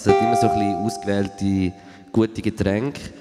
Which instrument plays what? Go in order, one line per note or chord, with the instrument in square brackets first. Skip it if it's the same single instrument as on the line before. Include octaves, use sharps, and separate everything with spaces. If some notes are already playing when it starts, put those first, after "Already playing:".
[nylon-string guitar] G4 [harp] F5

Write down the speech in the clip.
Es hat immer so ein bisschen ausgewählte, gute Getränke.